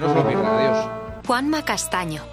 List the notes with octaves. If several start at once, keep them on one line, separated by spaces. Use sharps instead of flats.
D3
C#3
A2
G3
A3